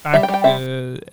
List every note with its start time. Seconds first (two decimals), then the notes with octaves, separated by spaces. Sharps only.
0.13 G3 E5
0.23 G5
0.28 G3
0.34 G5
0.44 C4 E5